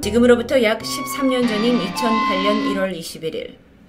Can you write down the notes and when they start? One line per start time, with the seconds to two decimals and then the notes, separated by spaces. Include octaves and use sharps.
0.84 C#6
1.42 F2 D6
1.95 C#4 A5 C6